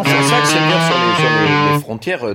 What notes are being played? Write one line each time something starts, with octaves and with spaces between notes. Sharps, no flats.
C#3
D3
D#3
E3
F3
D#3
D3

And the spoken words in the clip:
on c'est-à-dire sur, les, sur les, frontières